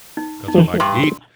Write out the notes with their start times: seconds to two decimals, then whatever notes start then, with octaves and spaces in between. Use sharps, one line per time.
0.17 D#4
0.48 D#4
0.80 G2 C6